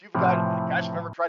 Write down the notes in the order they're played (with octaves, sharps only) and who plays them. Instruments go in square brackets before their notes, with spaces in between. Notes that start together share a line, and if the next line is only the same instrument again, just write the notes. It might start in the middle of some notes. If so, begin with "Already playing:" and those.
[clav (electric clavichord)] A2 C3 E3 F3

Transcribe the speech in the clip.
you've got guys have ever tried